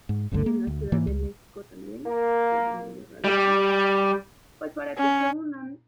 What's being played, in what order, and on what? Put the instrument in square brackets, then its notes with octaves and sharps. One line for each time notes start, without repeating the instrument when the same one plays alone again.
[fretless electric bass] G#2
G1 C#2 G2 D3
A#3
D2
G#2 E3 A#3
C#2
[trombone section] A#3
[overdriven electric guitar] G3
[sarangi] C#4